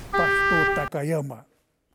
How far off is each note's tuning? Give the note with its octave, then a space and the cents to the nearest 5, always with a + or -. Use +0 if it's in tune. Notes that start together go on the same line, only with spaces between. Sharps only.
G4 +15